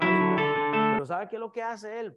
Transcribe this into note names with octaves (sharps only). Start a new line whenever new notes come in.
F#3 E4
D3
D3 A4
D3
A3 A4